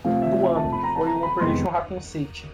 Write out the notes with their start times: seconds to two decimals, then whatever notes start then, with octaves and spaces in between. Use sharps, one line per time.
0.04 C3 F3 A3 F5
0.22 E5
0.39 E5
0.56 A5
0.72 B5
0.83 A#5
0.95 A5
1.06 A#5
1.23 B5
1.41 F2 C3 D#3 G#3 B3 C6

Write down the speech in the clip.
do ano, que foi o Operation Raccoon City.